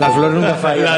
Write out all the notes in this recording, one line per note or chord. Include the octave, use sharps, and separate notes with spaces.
A5